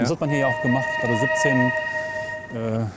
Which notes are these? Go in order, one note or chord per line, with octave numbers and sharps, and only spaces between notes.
D#5 A#5